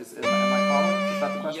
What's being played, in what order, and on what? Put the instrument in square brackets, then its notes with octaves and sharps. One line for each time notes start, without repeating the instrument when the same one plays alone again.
[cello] G3 D5